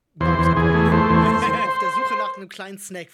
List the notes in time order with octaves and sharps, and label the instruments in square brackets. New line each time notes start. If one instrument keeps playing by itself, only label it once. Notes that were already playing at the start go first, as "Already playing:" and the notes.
[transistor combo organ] E2 C5
E2
E2 G#4
A3
A3 C5
E2